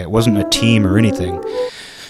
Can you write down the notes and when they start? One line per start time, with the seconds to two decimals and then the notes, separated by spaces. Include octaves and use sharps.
0.14 E4
0.25 D#4
0.35 E4
0.55 C#4
0.65 C#4
0.76 D4
0.86 D#4
0.96 C#4
1.07 C4
1.17 F#4
1.27 G4
1.37 A4
1.52 B4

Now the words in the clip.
It wasn't a team or anything.